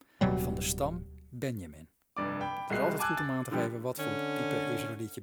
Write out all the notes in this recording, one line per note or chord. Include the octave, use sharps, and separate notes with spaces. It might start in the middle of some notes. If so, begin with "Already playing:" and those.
D1 B2 F#3 G3
F1 G2 D5 D6
G5 B5
C2 G3 G#3 F#4 F#6 C7
G#5 A5 D6 E6 F#6 G#6
A6
D3 F3 G3 G4
D3 C#4